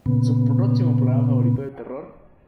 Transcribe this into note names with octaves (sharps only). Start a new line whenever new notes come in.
A#2 C#3 B3